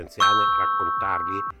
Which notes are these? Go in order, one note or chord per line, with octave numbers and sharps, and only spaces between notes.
C#6 E6 G6